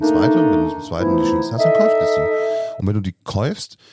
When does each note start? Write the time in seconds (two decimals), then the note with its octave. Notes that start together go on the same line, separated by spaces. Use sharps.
0.01 A3 A#3 D4 D#4
1.00 E3 F3 A3 B3 D#4 E4
1.58 D#4 A4 D#5 E5